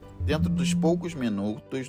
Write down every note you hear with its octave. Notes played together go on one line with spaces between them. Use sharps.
F2
F3
F3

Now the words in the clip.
dentro dos poucos minutos